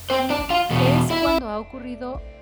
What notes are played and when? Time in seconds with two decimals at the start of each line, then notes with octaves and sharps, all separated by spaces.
0.10 C4 C5
0.30 D4 D5
0.50 F4 F5
0.70 E2 B2
1.10 E4 E5